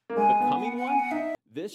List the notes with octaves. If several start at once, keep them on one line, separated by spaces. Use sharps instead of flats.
A#3
G#3 G#5
B3
G#5
F#5
F#5
G#5
F#5
D#4 E5